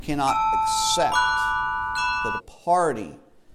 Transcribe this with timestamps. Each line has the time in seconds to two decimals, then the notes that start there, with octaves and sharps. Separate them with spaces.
0.28 A5 E6 D7
1.12 B5 D6 F#6
1.95 B5 D6 F#6 E7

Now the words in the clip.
cannot accept that a party